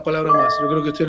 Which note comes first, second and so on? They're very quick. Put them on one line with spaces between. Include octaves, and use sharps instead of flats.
A4 D6 D#5 E5